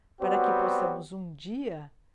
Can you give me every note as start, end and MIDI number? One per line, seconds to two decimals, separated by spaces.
0.21 1.00 54
0.21 1.00 55
0.21 1.00 59
0.21 1.00 60
0.21 1.00 66
0.21 1.00 67